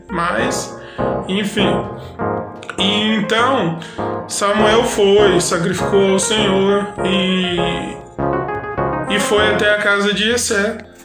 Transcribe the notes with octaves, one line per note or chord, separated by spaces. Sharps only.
A#4
C5
C2 A#2 F3 G#3 C#5
C2 A#2 F3 G#3
C2 A#2 F3 G#3
G#2 F3 A#3
G#2 F3 A#3
D#5
C#5
C5
G#2 F3 A#3 A#4
G#2 F3 A#3
C#2 C#3 F3 A#3 G#4
C#2 C#3 F3 A#3
C#2 C#3 F3 A#3 G#4
A#4
C5
A#4
C#2 C#3 F3 A#3 G#4
G#4
C#2 C#3 F3 A#4
C5
C#5
F5
C#2 C#3 F3 G#4
C#2 C#3 F3
F#4
G#4
G#4
C#2 C#3 F3 F#4
D#4
C4
C#4
C4
F2 C3 F#3 C#4
F4